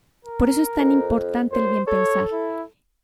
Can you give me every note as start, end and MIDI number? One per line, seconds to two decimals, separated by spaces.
0.25 1.14 70
0.79 1.45 41
1.52 1.73 42
1.52 1.82 72
1.87 2.68 69
1.87 2.24 73
2.32 2.63 64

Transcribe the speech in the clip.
por eso es tan importante el bien pensar.